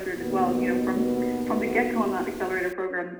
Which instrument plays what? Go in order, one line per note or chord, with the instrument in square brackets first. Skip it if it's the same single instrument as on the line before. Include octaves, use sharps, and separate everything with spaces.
[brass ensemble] D#2 B2 B3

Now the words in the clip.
through it as well, you know, from from the get-go on that accelerator program,